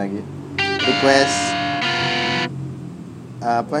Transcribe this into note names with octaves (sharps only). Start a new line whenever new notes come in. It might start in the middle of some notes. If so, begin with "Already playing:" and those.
G4
D4 F5
B3 F4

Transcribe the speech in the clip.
lagi? Request apa